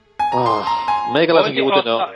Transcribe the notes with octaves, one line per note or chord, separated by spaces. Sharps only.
G#5
A#5
C6
A#5
G#5